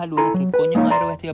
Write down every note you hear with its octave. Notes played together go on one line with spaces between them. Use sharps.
E4 A4 G#5 A#5 C6
F#3
B4
G#3 A#3 D#4 C#5 F5
D5 A#5 C6